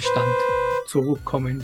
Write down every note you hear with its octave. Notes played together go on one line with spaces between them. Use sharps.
B4 C5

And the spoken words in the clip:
Stand zurückkommen,